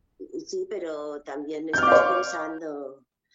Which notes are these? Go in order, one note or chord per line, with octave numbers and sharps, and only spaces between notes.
C#5 F5 D6 F6 G6